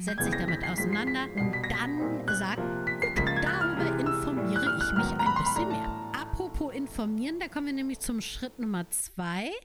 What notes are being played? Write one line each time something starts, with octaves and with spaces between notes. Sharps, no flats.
G6
F2 C#3 E3 G#3 B3 G#6
A#6
B6
C7
G#2 F3 G#3 B6
C7
B6
C2 B2 G3 C7
B6
A#6
B6
A#2 G3 C4 D#4
F#6
C3 F3 A#3
B6
C7
C#2 C#3 F3 A#3 B6
A6
G#6
F#6
F6
C3 E3 G#3
E6
A2 E3 G3
F#6
F6
F#6
G#2 D#3 F#3 B3 F6
A#5
B5
C6
B5
A2 E3 A3 D4 A#5
A5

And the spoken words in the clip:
Setz dich damit auseinander und dann sag, gut, darüber informiere ich mich ein bisschen mehr. Apropos informieren, da kommen wir nämlich zum Schritt Nummer zwei.